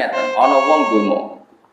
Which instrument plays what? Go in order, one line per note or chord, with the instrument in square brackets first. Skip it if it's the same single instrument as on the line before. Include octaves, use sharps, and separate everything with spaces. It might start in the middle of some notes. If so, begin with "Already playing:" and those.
[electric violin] C5
C#5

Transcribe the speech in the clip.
ngeten, ana wong donga.